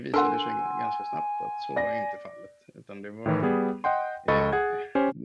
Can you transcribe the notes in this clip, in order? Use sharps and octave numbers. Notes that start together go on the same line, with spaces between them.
D4 A4 A#4 F#5 G#5 C6 E6
D5 A#6
A2 D#3 E3
G3 B3 G#4
D#5 F#5 G5 C6
C#2 A4 D#5 B5 C#6 A6
G#4 F#5 G#6
C#4 G4 C5 G#5